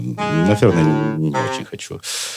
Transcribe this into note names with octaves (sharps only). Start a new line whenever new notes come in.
G#3
A2
C3